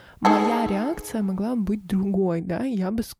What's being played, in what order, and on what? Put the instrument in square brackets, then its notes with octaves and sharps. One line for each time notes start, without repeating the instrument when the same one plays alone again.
[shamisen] D#4 G#4 A4